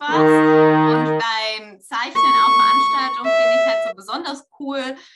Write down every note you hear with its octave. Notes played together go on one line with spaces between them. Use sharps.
D#3
C#6
E5